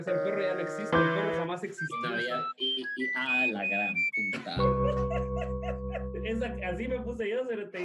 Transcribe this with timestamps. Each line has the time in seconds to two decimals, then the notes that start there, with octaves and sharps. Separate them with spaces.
0.07 D#3 C#5
0.92 E3 B4 C6 D6 G6
1.78 G6
1.92 D6
2.13 G6
2.31 E6
2.61 G7
2.84 G#6
3.00 B6
3.27 D#7
3.62 D#7
3.95 D7
4.13 C#7
4.56 C2 G3 B4 C#6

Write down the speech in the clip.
O sea, el perro ya no existe. El perro jamás existió. Y, y, a la gran puta. así me puse yo, cerote.